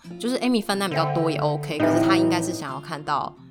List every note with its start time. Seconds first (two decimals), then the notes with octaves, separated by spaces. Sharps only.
0.11 F4
0.91 D3 C5 E5 G5
1.80 A2 E3 C4 D#4 E4 G4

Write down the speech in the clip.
就是 Amy 分担比较多也 OK。可是他应该是想要看到